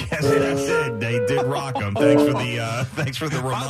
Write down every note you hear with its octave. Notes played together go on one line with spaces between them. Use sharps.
C#3 A4
A#4
B4
D3 C#5